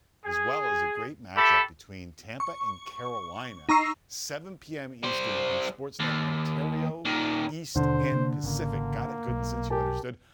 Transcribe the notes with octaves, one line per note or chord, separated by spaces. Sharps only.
G#4
G4 A4 E5 B5
C#6
D#4 A#5 C#6 E6 C7
G3 C5
D#2
A#2 D#3
D#2 B2 D3 C5
C3 A#3
G#1 C#3 A#3
B1
G4 A#4 G#5 A5